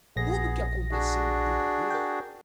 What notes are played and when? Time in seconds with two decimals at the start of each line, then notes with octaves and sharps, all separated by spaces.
0.16 A#1 B3 G#4 A#6
0.91 D4 F#4 G#4
1.90 A#4 G5